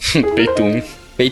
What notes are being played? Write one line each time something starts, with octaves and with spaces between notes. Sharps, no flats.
G#4
E4
A#4
C5
D#4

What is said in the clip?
pay to win. Pay